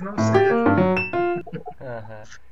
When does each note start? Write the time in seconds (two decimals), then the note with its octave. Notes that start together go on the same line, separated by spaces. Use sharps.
0.18 A2
0.34 G4
0.50 A#3
0.66 G2
0.77 F#3
0.97 E7
1.13 F4